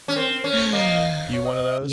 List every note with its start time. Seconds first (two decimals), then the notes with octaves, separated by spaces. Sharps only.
0.08 C#4
0.15 C4 A#4
0.44 C#4 C#5
0.73 A#3 D#5
1.33 C#5
1.45 D#5